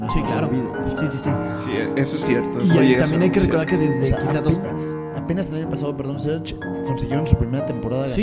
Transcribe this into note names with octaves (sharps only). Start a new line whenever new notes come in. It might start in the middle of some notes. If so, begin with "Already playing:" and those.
Already playing: F1 D#2 C#3 F#3 F#5 G#5
C6
G#1 G#2 F#3 A#3 A#5
F#1 F2 C#3 G#3 F#6
F6
A#1 G#2 F3 G#3
F#2 D#3 G#3
F#2 F3 G#3
F#1 F2 C3 F3 G#6
A#6
F#2 C#3 F3
F#2 C#3 F3 A#3 A#6
D#2 D#3 F#3 A#3 G#6
D#2 D#3 A#3
G#1 F#2 D#3 A#3
D#2 C#3 F#3
A#1 G#2 D#3
F#1 F#2 F3 A#3 G#6
A#5
A#1 A#2 F3 A#3 F5
F2 C3 D#3 D#5